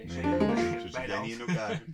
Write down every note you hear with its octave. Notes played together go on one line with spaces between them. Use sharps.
D4
F3
G#3
A#3
F4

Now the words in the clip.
Nee, Zeker- nee. Zo zit jij niet in elkaar.